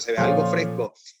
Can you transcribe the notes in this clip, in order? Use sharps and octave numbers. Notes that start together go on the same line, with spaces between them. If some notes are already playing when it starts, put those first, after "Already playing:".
A#2 F3 A3 C#4 F4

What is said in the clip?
se vea algo fresco.